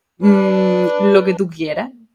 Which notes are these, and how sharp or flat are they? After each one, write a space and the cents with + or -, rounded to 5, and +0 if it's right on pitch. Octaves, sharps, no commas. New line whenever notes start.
D4 +0 B4 +0